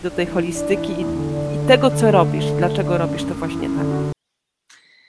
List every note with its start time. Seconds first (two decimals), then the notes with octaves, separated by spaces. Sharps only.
0.09 D4
0.25 E3
0.40 E3
0.55 D4
0.70 E3
0.85 D4
1.01 E2
1.15 D3
1.31 D4
1.47 D3
1.61 D4
1.77 D4
1.92 D3
2.07 A3
2.22 A3
2.38 D3
2.54 A3
2.68 D3
2.84 D4
2.99 F#2
3.14 F#2
3.29 F#2
3.44 E3
3.59 F#2
3.75 D3
3.91 F#4